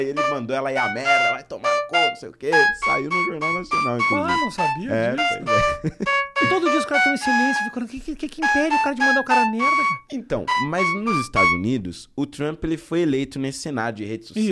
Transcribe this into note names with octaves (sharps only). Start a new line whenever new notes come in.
D5
F#5
F5
D5
F5
G#5
C#6
C#6
C#6
D6
C#6
B5
A5
F5
D5
C#5
C#5
D5
F#5
G#5
G#5
A5
G#5
A5
C#6
B5
C#6
D6
C#6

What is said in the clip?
Ele mandou ela ir a merda, vai tomar no cu, não sei o quê. Saiu no Jornal Nacional, inclusive. Ah, não sabia é, disso. pois é. Todo dia os caras estão em silêncio, ficando. O que, que, que impede o cara de mandar o cara a merda, cara? Então, mas nos Estados Unidos, o Trump ele foi eleito nesse cenário de rede social,